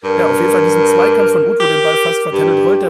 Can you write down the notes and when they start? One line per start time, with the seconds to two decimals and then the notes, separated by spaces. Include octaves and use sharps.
0.03 G2 A#4
1.60 G4
2.32 G2 G4